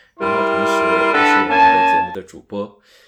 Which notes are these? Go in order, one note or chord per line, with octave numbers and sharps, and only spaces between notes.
G3 E4 A#4 C6
D3 A4 B4
A#3 C#4 G#5 A5